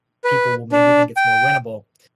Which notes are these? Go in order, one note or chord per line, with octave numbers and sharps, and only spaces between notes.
B4
D4
G5